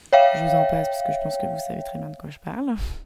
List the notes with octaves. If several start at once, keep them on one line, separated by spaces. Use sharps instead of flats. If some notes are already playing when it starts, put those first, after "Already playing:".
C#5 E5 F5 G5